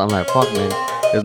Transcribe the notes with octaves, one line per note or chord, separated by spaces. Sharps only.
C#4
C5
G#4
A#3
C4
A#2
D#5